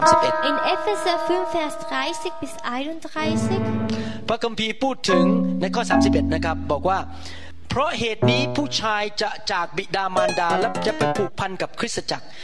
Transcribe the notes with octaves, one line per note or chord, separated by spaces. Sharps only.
D#4 E4
G2 A#2 C#3 A3
F#3 C4 C5 C#5 C#6 G#6
E2 A#3 C#4 E5 G5 G#6
B2
D#5
G#5
F#3
F#2
F2
D#4
D3
C3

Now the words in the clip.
31 In Epheser 5, Vers 30 bis 31พระคัมภีร์พูดถึง ในข้อ 31 นะครับ บอกว่า เพราะเหตุนี้ผู้ชายจะจากบิดามารดาและจะไปผูกพันกับคริสตจักร